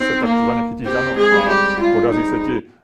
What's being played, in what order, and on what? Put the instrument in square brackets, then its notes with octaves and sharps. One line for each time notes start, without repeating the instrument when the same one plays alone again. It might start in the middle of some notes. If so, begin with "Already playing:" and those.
Already playing: [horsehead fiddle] C4 [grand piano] D#4
[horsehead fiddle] A#3
[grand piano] C4 [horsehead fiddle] G4
[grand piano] C4
[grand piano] G#3 [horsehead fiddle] G#4
[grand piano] G3
[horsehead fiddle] G4
F4
D#4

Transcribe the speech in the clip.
se takto za ně chytíš za nos a podaří se ti